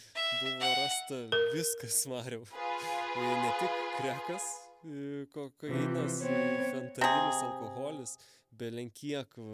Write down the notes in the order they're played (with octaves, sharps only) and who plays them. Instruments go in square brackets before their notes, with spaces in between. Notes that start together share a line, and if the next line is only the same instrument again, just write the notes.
[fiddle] E5
F#5
[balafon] A#4
[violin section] F4 G#4 B4
[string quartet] C3 E3 F3
B3 C4 C#5
[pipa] C3 G#4